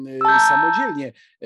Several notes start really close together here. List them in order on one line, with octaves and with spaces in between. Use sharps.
E6 A5 G6 A#5